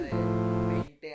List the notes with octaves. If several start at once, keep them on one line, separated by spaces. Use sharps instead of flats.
A2 F3